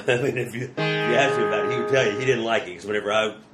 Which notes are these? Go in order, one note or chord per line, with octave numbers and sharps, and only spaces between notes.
D#3 G#3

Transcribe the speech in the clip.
I mean, if you if you asked him about it, he would tell you he didn't like it because whenever I